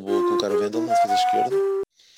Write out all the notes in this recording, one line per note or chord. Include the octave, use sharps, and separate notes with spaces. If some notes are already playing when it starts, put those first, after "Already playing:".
F4
G#4
E4
F5
F#5
G4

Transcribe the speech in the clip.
vou colocar o Vendel a defesa esquerda.